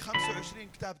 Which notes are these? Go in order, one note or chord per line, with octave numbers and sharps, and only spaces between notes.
D3 F3 B5
A5